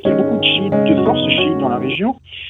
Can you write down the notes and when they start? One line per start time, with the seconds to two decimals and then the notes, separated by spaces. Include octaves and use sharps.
0.05 D#3 G#3 C#4
0.22 G#2
0.38 D#3
0.55 G#2
0.72 C#3 G#3 C#4
0.89 F#2
0.98 F#4
1.05 C#3 B3 D#4
1.22 F#2
1.38 D#3 C#4 F#4
1.55 G#2
1.72 D#3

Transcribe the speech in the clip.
qu'il y a beaucoup de, chiites, de forces chiites dans la région